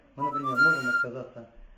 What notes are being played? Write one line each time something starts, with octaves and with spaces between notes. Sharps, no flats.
B5
E6
D6
F6